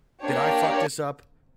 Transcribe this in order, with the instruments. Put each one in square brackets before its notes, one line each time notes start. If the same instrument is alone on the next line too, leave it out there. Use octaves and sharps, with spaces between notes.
[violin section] A#3 D4 G4 C#5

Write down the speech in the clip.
Did I fuck this up?